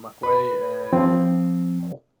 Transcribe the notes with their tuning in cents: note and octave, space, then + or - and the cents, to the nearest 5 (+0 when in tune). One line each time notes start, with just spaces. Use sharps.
B4 +0 B5 +10
F3 +0 C4 +0